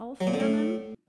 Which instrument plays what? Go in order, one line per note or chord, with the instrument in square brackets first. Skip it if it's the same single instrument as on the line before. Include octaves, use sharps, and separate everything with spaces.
[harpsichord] F#3
A#2
D3
A2